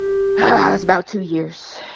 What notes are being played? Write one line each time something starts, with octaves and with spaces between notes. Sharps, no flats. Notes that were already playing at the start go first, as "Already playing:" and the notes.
Already playing: G4
D#2 D#3 G3 A#3 C#4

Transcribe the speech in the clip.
That's about two years.